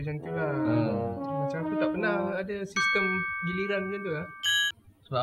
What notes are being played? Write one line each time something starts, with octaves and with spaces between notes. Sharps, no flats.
E2
D#4
A#2
C#4
D#4
F3
D6 G6 C#7
G#6 F#7 G7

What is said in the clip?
macam tu lah. Ah. Macam aku tak pernah ada sistem giliran macam tu lah. Sebab